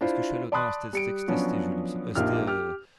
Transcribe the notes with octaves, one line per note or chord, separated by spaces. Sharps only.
D4 E4 F4 C5
D5 A5 B5 C6 D#6 F#6
G3 C#7 D7
F3 F#3 B3 C#4 D4
A#1 A#3 D#4 F4 G4 F6
G4 F6